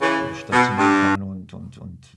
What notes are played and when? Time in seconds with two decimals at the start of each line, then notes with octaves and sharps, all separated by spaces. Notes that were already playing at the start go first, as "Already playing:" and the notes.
0.01 C#3 E3
0.53 B2
0.78 G2